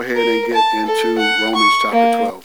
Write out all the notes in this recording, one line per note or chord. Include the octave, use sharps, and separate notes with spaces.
A#4
A5
A4
F#5
C#6
A#3